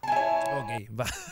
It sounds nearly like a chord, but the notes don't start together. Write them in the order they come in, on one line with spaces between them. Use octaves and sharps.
A5 G#5 E4 C#5